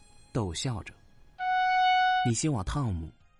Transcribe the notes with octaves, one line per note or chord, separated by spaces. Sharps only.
F#5